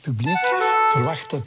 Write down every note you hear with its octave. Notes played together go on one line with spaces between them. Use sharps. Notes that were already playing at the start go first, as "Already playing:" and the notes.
A5
F#5
B4
F#4
A4